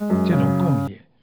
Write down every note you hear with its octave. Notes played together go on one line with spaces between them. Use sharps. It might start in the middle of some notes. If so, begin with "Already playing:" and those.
Already playing: G#3
F#2
C#3